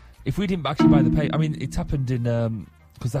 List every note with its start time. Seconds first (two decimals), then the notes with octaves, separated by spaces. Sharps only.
0.79 E3 A#3 D#4 E4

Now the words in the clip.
if we didn't actually buy the paper, I mean, it's happened in um, because they